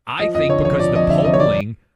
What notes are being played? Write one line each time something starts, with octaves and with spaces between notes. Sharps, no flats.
F3 D#5
F2 D#5
D3 C#5
F1 C#5
F3 D5
F2 D#5
D3 E5
F1 D#5
C#5
D5